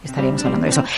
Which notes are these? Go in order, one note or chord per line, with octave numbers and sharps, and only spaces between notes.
C3
G3 C4
C2
D4
C2 G3 C4
E3 D4
C4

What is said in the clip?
Estaríamos hablando de eso.